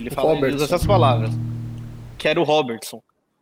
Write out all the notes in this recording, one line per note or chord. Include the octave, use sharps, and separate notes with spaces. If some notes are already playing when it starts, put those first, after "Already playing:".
A#2 D#3